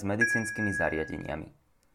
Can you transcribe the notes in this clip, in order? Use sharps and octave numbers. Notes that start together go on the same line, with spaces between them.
G#6